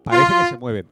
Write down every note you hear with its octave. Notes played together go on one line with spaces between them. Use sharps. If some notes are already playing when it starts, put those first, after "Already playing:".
F4